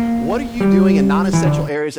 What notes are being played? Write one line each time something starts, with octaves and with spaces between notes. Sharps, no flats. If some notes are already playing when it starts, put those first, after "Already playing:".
Already playing: A#3
G3
E3
D3